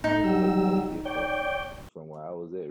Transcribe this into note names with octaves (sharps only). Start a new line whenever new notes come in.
A2 D#4
F#3 G3 E6
C#5 D5 G5